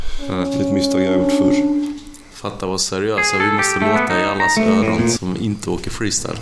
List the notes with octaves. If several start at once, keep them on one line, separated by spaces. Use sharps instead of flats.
C#4
D4
G#4
A4
G4
A3
B3
D#4
A#5
A3
A2
A#2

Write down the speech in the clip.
Ja. Det är ett misstag jag har gjort förr. Fatta vad seriösa vi måste låta i allas öron som inte åker freestyle.